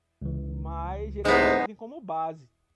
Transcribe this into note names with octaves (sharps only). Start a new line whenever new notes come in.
C#2 E3
A2 C3 G#3 B3 D#4 C5